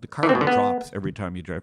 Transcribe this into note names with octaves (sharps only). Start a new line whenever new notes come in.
E3
C4
B2
D3
B3